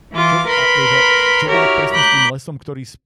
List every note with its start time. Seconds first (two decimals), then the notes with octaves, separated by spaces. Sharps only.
0.13 E3 F4 D6
0.47 A#4 B4 B5 C6
1.48 E4 F#4 G4 A#4 C#5
1.92 A#5 B5 D6 F#6 G6